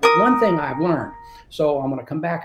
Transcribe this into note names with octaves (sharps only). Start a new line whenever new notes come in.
A#4 D#6